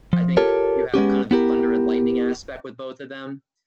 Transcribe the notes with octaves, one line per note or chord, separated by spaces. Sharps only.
F3
F4 G4 A4 A#4 C#5
G#3 B3 C#4 G4
B3 E4 G4 A#4